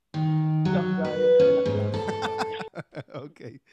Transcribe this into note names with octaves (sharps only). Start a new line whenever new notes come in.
D#3
F#3
B4
C#4
G#2
A4